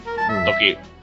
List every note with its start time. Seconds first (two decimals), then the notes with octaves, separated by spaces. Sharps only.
0.07 A#4
0.18 A5
0.29 E5